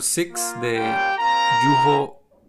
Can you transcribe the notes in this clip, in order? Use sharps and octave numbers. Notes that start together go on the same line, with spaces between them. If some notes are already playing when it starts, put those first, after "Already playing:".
A#3 F4
G3 A#3 C#4 F4 G4 G5
C4 F4 A#4 A#5
C4 E4 G4